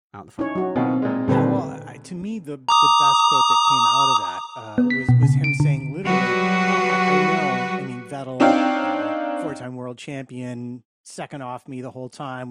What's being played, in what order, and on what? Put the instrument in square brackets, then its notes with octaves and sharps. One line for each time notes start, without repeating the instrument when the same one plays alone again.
[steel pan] C#4 C#5 [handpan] D#4 E4
[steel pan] F#3 F#4
[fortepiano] B2 D#3 F4 [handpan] C4
[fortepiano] A#2 G#3
[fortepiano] D#2 A3 [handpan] A#2 D3 [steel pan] G3 C4 B4
[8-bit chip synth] A#5 D6 D#6
[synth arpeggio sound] B3
B6
B2
C#3
D7
D3
[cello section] F#3 G3 F#4 B4
[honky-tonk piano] C4 D4 D#4 C#5 F5 G5